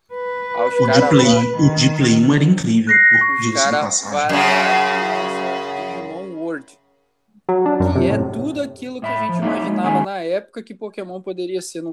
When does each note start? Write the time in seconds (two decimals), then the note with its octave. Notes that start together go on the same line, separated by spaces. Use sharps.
0.14 B4
1.57 D#3
2.87 F#6 A#6 C7
3.21 C#6
4.29 F#2 C#3
7.49 F#3
7.66 D4
7.80 F#2
7.95 C3
8.10 A2
9.02 A2 E5 B5
9.29 F3
9.42 F#3 A#3 D#4 E4
9.67 G#3
9.84 D#3 C#4 D#4 G#4 G#5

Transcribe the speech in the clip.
Os o, de cara Play, vai- o de Play 1 era incrível, por os de passagem. vai lá e me lança Digimon World. Que é tudo aquilo que a gente imaginava na época que Pokémon poderia ser no